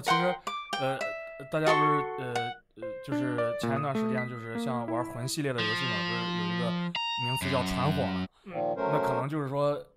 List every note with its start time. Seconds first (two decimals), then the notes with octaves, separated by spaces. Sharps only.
0.06 A#4 F#5 G5 C6
0.47 D6
0.73 G5
1.01 E5
1.67 F#4 A4 C6 C#6
2.35 F#5
2.82 C5
3.12 D4
3.38 D5
3.63 A#2
3.77 D#6
3.95 A3
4.18 B6
4.55 A#3
4.88 E4
5.59 F3
6.96 A#5
7.42 F#2
8.50 A#2 D#3 F3
8.77 F#3 A3 C#4 A#4 C5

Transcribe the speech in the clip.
其实，呃，大家不是呃呃，就是前一段时间就是像玩魂系列的游戏嘛，不是有一个名词叫传火嘛？嗯，那可能就是说